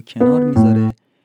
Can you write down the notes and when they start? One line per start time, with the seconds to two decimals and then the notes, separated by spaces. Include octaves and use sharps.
0.20 B3
0.56 A2